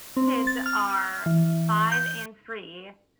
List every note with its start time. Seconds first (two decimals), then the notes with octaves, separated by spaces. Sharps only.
0.17 C4
0.47 A6
0.66 F6
1.26 E3
1.92 G6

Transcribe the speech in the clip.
kids are five and three.